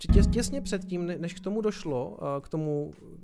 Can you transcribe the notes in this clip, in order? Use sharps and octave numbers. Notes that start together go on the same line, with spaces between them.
F#3 G#3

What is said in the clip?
těsně předtím, než k tomu došlo, k tomu,